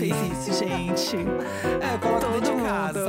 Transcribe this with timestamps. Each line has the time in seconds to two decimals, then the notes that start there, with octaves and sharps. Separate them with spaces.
0.11 D3 A3
0.30 C3
0.49 F#3 C4 E4
0.68 C3
0.87 F#3 C4 E4
1.07 G2
1.25 E3 B3 F#4 C5
1.45 G2
1.64 E3 B3 F#4 C5
1.83 F#2
2.02 F#3 C4 E4 A4
2.21 F#2
2.40 F#3 C4 E4 A4